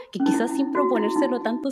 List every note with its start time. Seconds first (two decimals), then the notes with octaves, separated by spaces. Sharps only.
0.20 C#4
0.26 D#4
0.34 E4
0.75 F#4
0.95 E4
1.16 D#4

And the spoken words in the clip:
que quizás sin proponérselo tanto